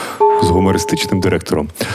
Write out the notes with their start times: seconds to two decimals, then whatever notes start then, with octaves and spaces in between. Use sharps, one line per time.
0.20 G#4 A5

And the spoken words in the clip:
з гумористичним директором